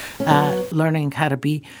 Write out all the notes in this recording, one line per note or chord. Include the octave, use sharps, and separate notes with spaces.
C#4
F#3 B3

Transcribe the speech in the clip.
uh, learning how to be